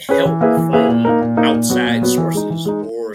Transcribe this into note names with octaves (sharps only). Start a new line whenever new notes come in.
C#4 G#4 B4
E3
A#3 E4 G#4 B4
E3
A#3 E4 G#4 B4
A#2
A#3 D#4 A#4
A#2
A#3 D#4 A#4
A#2
F#3 B3 F#4
A#2
F#3 B3 F#4
E3
G#3 D#4
E3
G#3 D#4